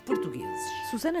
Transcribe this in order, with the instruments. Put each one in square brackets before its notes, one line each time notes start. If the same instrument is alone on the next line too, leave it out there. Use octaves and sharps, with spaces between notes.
[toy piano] D#4 F#4 A#4
[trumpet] A5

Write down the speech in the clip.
portugueses. Susana